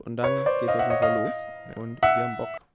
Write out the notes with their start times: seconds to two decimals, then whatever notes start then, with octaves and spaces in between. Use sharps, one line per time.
0.23 B4 C#5
0.46 C5 D5
0.68 D#5 F5
0.79 E5 F#5
0.90 C#5 D#5
1.02 D#5 F5
2.03 E5 F#5